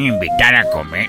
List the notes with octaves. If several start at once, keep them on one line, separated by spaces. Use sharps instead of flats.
D#5
F5
D#5